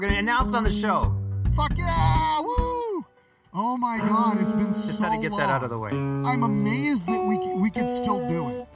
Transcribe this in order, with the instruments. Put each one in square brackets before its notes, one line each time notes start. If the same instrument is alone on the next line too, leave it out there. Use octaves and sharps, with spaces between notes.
[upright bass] D4
G#3
G#3
G2
A#1
F1
E1
D#4
E4
[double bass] G#3 A3
[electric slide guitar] C#3
F#4
B3